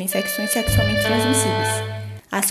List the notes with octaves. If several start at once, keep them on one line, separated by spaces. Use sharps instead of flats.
D5
G#2
A3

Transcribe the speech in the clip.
infecções sexualmente transmissíveis as